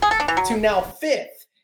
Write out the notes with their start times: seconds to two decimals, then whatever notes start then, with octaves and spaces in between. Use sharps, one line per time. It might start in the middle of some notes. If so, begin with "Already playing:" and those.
0.02 G#4
0.11 A4
0.20 D4
0.28 E3
0.37 F#3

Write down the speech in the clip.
to now fifth